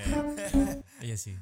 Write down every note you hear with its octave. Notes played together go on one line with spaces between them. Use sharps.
C#4
D4
C#4